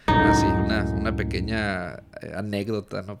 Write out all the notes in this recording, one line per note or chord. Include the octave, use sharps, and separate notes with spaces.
C#2 F#2 A2 D#4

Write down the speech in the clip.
así, una, una pequeña eh, anécdota, ¿no?